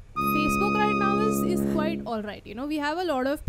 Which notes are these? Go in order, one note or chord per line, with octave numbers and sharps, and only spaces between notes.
C#2 D#6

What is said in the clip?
facebook right now is is quite all right you know we have a lot of